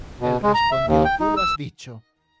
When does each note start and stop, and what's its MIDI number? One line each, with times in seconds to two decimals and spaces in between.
0.20 0.37 47
0.43 0.52 56
0.54 0.70 82
0.71 0.86 76
0.87 1.05 39
1.05 1.15 79
1.20 1.34 63
1.37 1.54 88